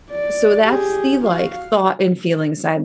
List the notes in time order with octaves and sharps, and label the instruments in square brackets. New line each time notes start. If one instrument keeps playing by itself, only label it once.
[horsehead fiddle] D5
G4 G#4
F#4 F5